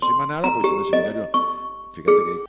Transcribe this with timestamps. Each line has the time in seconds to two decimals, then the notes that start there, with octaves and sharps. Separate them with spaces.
0.02 C6
0.44 A#5
0.64 G4
0.93 D#5
1.34 C#6
2.08 G#4